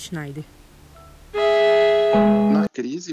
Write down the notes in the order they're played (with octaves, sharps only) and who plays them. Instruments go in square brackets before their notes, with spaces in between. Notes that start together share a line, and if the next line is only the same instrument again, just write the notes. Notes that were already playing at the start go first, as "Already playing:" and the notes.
[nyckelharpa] G#4 E5
[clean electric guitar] G#3 B4 G#5